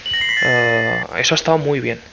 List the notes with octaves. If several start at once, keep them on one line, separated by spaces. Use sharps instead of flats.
F#7
A#6
C7
B6
A6